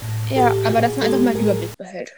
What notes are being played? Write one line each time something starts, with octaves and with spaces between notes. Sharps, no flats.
A2
A2 G4 A4
G4
A#2 F#4 G#4
G#3 G4 A4
A2 G#4 A#4